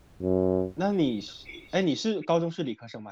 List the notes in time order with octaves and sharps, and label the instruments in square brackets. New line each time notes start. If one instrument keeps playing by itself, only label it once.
[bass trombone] F#2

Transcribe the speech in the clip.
那你是哎，你是高中是理科生吗？